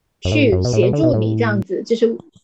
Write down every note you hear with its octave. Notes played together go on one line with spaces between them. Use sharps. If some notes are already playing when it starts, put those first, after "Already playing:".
F#2
A2
F#2
B2
A2
B2
D3
B2
A2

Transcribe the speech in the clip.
去协助你，这样子，就是